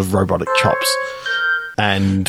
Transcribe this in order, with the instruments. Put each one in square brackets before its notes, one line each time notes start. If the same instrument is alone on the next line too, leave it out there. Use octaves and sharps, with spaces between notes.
[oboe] A4 [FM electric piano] C5
[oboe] C#5
[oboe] A#4 [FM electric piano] G6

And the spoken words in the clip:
of robotic chops, and